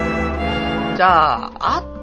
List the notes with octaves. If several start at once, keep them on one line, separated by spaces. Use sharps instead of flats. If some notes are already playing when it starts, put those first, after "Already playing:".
Already playing: D2 C3 E3 E5
D2 C#3 E3 F5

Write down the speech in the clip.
じゃあ、あ